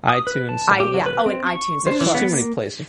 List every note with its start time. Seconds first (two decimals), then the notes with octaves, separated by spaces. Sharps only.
0.09 D#6
0.27 B4
0.49 A5
0.80 G4
0.94 F#3
1.06 B4
1.26 C4
1.47 C#6
1.87 C5
2.01 E3
2.15 B3
2.32 A#3